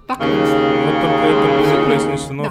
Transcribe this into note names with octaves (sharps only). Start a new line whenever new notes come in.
D#2 C#3